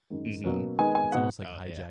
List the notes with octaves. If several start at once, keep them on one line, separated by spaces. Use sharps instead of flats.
F#2 D#3 G#3
B2 F#3 A#3 C#4
D#3 G#3 B3 D#4 G#5
G#5
B2 F#5